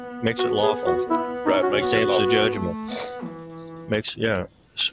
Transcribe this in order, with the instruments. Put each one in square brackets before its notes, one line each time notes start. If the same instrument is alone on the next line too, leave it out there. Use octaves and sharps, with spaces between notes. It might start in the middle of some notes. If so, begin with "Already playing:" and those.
Already playing: [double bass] B3
[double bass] B3 [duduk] F#4
[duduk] G#4
F#4
[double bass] B3 [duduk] E4
[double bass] C#4 [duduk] D#4
[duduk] F#4
[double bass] B3 [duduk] F#4
[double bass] A3
B3
E3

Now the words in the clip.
makes it lawful. Right. Makes it Stamps lawful. the judgment. Makes yeah.